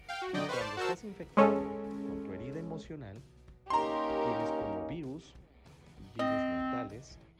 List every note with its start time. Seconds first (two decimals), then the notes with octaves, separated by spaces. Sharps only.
0.09 F5 G5
0.22 F#4
0.33 D3 F#3 D5 D#5 G5
0.49 B4 C5 B5 C#6 F6
0.61 C5 D5 A5
0.77 F#4 A#4 C5 A5 E6
1.37 G#3 C#4 A4
3.70 A#3 C#4 D#4 G4 A#4 A#5 C6
6.19 C4 D#5